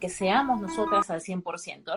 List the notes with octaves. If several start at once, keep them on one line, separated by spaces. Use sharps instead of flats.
E4
E4
D#6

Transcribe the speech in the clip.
que seamos nosotras al 100%.